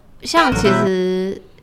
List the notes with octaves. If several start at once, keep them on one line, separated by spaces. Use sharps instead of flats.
A#4 D#5 G5 B5 F6
A1 G2 D3 F#3 F#4
B2 E3 F#3 C4 E4 B4 G6